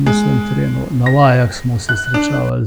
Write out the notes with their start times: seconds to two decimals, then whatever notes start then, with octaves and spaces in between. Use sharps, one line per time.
0.06 G#3
1.06 A#6
1.89 F#6
2.14 D4